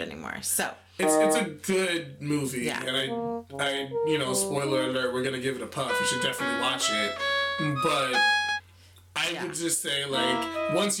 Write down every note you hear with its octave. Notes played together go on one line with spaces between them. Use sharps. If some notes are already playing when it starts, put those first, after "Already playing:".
D#3 D#4 D#5
C3
A#3
C#3
A#4
G3
D#4
B4
C#4
E5
C#5
D#6
G#5
A#3 E4
D#5